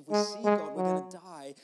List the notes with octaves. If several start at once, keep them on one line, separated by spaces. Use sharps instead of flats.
G#3
G#3
F#3